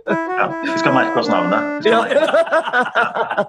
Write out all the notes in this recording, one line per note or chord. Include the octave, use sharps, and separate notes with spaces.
E4
F#4
E4
E4
D4
E4